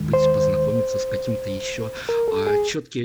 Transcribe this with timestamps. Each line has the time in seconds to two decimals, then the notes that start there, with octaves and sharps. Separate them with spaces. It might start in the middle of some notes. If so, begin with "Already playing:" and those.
Already playing: D#2 D#3 G#3
0.13 C5
2.09 A#4
2.28 A4
2.47 G#4